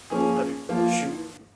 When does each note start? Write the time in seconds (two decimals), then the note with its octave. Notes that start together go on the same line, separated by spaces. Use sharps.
0.10 F3 A#3 C#4 G#4
0.69 F3 A#3 F4